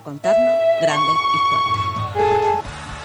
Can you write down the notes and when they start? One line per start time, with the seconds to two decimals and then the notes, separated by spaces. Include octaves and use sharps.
0.24 E5
0.91 C#6
2.15 G#4 A4